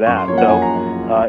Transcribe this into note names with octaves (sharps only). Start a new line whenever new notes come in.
F#2 C#6
C6
F3 A#3 C#5
F#5
F#2 G#5
A#5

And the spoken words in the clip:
that, so uh,